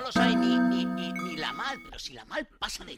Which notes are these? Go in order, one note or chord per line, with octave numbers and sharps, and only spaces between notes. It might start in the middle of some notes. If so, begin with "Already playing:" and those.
F#3 B3 E4 D#6 G6
D#6 C#7